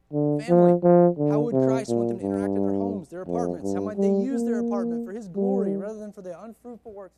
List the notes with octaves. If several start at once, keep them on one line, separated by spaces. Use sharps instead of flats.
D3
F3
F3
D3
C3
A#2
G2
F2
G2
G3
A#3
G3